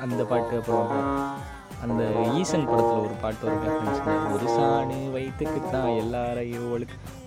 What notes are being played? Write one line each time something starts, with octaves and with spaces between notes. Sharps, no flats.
G#2
A#2
A#2
C#3
G#2
G#2
A#2
C#3
D#3
A#2
D#3
D#3
C#3
D#3
C#3
A#2
D#3
F#3
A#2